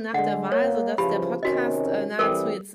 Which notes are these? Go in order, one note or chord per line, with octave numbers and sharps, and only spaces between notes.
D3 G#3 F#5
A#3 C#5
C#3 E3 F3 G4 B5
C3 D#3 C#4 F#4 D#5
E3 G3 C4 A4 A#4